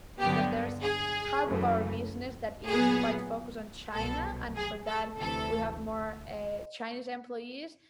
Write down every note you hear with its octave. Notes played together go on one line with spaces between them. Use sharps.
G2 D3 F#3 B3 G4
G#4
F#2 C#3 E3 A3
A#2 F#3 B3 G#4
C2 B2 F#3 A4
G#4
A4
D2 C3 E3 A3 A4